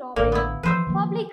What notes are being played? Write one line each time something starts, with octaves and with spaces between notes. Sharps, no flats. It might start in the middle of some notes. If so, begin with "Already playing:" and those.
A1 A#2 D3 A#3
B3 E4
E3 F3 B4 C5 E5
D#3 F3 A#3